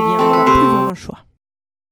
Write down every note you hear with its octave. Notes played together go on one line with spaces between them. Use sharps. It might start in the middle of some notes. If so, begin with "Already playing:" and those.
Already playing: A3
C4 A4
B4
C3 C5